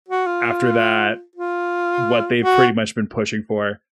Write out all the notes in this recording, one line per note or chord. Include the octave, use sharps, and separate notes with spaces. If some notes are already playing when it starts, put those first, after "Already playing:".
F#4
F4
F4
F#4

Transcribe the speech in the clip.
after that, what they've pretty much been pushing for,